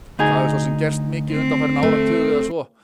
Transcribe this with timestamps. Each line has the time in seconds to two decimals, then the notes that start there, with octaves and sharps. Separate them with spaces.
0.19 D2 D#4 G#4
1.31 C4
1.83 A3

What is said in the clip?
Og það hefur svo sem gerst mikið undanfærin áratögu eða svo